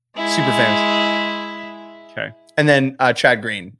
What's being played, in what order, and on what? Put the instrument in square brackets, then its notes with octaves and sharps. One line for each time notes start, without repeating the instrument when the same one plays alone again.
[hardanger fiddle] G#3 E4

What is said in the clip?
super famous. Okay. And then uh, Chad Green.